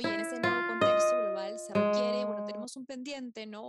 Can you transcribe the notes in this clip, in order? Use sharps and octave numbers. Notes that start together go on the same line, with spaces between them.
E4
F4
D#5
G#3